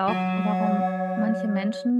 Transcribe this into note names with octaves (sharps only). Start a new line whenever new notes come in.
F#3 C#5 F#5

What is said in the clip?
auch, warum manche Menschen